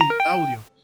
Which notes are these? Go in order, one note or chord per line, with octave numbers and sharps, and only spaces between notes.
A#5
A#4
G5